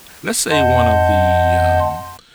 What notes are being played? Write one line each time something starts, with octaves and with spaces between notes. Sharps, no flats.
F2 D#5 F#5 A5 C6 G6